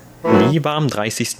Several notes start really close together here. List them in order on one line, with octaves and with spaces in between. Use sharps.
E3 A2 F#2 F#3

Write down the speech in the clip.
Lee war am 30.